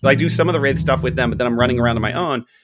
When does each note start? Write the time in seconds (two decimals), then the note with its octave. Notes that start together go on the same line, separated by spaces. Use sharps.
0.03 A#2 E3 G3 D4
0.69 G1 D2 E3
1.60 F2 B2 A#3 B3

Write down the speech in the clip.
I do some of the Raithe stuff with them, but then I'm running around on my own.